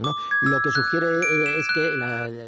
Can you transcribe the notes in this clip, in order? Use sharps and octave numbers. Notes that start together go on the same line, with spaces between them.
D6
G#6
E6
F#6
D7
E7
F#6